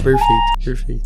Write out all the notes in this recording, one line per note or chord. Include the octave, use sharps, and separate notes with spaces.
G#5
A#5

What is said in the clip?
Perfeito, perfeito.